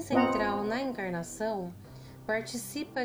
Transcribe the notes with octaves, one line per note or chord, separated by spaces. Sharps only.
B3 C4 F4 D#5 F#5 A#5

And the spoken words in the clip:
central na encarnação, participa